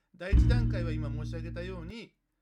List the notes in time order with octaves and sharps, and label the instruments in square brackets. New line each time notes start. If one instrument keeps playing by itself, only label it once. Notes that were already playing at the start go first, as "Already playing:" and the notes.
[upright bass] A#1 D#4